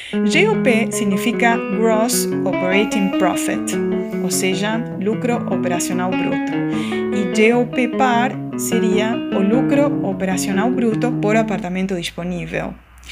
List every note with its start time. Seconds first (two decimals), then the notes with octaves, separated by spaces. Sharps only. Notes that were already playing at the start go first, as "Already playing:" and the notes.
0.13 G#3
0.33 E2
0.53 G#3
0.72 C#2
0.93 G#3
1.12 G#3
1.33 F#3
1.52 B3
1.72 F#3
1.93 B3
2.13 F#3
2.32 C#3
2.53 E4
2.72 C#4
2.92 C#4
3.13 D#4
3.33 D#4
3.53 A2
3.73 F#3
3.92 A3
4.13 F#3
4.33 C#3
4.52 E3
4.73 E3
4.92 B1
5.13 E3
5.32 A2
5.52 B2
5.73 D#4
5.92 B2
6.12 C#4
6.32 C#4
6.52 D#3
6.73 A2
6.92 F#4
7.12 B3
7.33 A3
7.53 D#2
7.73 D#4
7.93 G#3
8.13 C#2
8.33 C#3
8.53 B2
8.72 F#3
8.92 B2
9.13 D#4
9.32 A3
9.53 D#3
9.72 C#3
9.93 F#2
10.12 F#2
10.32 C#3
10.53 F#3
10.73 C#2
10.92 D#3
11.12 D#2
11.33 A3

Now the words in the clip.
GOP significa Gross Operating Profit, ou seja, lucro operacional bruto. E GOP PAR seria o lucro operacional bruto por apartamento disponível.